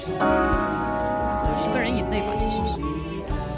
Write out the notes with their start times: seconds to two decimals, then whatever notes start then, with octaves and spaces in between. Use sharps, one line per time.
0.20 F#3 G#3 C#4 D#4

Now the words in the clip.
十个人以内吧，其实是。就是